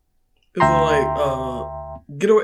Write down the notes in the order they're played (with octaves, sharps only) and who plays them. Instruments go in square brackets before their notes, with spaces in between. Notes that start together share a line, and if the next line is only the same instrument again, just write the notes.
[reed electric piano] D2 E5 G5 A#5 C6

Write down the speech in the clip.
Is it like uh getaway?